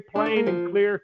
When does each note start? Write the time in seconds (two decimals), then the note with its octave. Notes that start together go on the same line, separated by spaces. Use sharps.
0.16 D4
0.26 A3
0.36 A#3
0.47 F3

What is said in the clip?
plain and clear